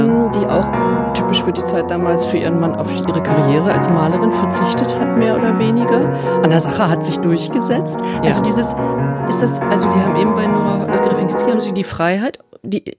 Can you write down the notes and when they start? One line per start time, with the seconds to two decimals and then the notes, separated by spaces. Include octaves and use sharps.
0.08 C#2
0.30 B2 G#3
0.51 C#2
0.72 B2 F#3 A#3
0.93 C#2
1.14 B2 F#3 A#3
1.35 F2
1.57 F3 B3 F#4
1.78 F2
1.99 F3 B3 F#4
2.20 G#2
2.42 F#3 C#4
2.63 G#2
2.84 F#3 C#4
3.05 F#2
3.26 C#3 G#3 D#4 F#4
3.47 F#2
3.69 C#3 G#3 D#4 F#4
3.89 F#2
4.11 F3 A#3 F4
4.33 F#2
4.53 F3 A#3 F4
4.74 B2
4.96 F#3 C#4
5.16 B2
5.38 F#3 C#4
5.60 C#3
5.80 F#3 B3 F4 A#4
6.01 C#3
6.23 F#3 B3 F4 A#4
6.44 D#3
6.65 F#3 C#4 G#4
6.87 D#3
7.07 F#3 C#4 G#4
7.29 D#3
7.50 F#3 A#3
7.70 D#3
7.92 F#3 A#3
8.14 C#2
8.35 B2 A#3 C#4
8.56 C#2
8.77 B2 A#3 C#4
8.98 C#3
9.19 F#3 A#3 F4
9.40 C#3
9.61 F#3 A#3 F4
9.83 F#2
10.04 D#3 A#3
10.25 F#2
10.46 D#3 A#3
10.68 D#3
10.88 G#3 B3 F#4 A#4
11.10 D#3
11.31 G#3 B3 F#4 A#4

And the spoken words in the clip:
ähm, die auch typisch für die Zeit damals für ihren Mann auf ihre Karriere als Malerin verzichtet hat, mehr oder weniger. Anna Sacher hat sich durchgesetzt. Also Ja. dieses ist das, also Sie haben eben bei Nora äh, Gräfin-Kinski, haben Sie die Freiheit, die,